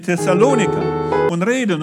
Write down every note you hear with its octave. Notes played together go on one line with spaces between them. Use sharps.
D#3 G#4
F#4 A4
E2
F#4 A4
D#3 G#4 B4